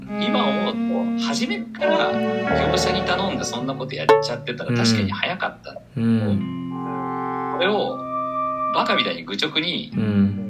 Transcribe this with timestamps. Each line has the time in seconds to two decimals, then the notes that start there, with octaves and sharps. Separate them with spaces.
0.10 G#3
0.75 A#3
1.81 A3 F#4 D5
2.47 D#2 C#4
4.09 A4 C#5
6.72 G4 A4 F#5 G#5 C6
7.90 D#5 D6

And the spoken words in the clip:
今思うと初めから業者に頼んでそんなことやっちゃってたら確かに早かった、うん。うん。それをバカみたいに愚直にうん。